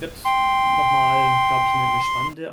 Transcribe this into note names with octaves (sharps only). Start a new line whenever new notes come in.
G5 C6